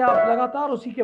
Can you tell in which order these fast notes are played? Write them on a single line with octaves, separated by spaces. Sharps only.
C#5 F#5 E5